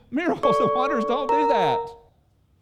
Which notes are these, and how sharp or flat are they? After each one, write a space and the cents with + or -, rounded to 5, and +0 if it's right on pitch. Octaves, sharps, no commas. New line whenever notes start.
A4 +10 D5 -15 C#6 +15
A#4 +0 A#5 -10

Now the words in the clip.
Miracles and wonders don't do that.